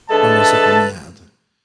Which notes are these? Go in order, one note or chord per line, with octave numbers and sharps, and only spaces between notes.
D3 G#3 A4 B4 E5 A5